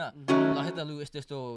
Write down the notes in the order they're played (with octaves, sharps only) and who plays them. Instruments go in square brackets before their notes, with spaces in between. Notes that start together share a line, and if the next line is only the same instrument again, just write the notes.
[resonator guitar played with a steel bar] D#3 F#3 A3 C#4 F#4